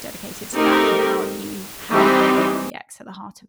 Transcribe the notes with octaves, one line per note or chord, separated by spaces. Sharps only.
A3 C4 D#4 G4 A#4
E3 G3 C4 D#4 G4